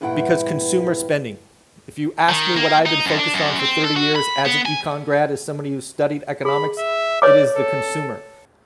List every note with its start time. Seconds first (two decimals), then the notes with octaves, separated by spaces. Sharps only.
0.01 E2 G2 A#2 E4 F#5 G5
2.29 D#3
2.56 A#3
2.86 D#4
3.06 F#2
3.19 D4
3.34 F#2
3.59 C4
3.84 A4
3.96 F#4
4.16 B5
4.46 B3
4.65 G#5
6.45 G#4 B5
6.78 E5
7.22 B4 C#5 D5 D6
7.56 A4